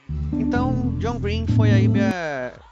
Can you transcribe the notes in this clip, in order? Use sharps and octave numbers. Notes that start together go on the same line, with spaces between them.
D2
B3 D4
E1 A3 C4
E1
A2 B3 D4
A3 C4
A3 C4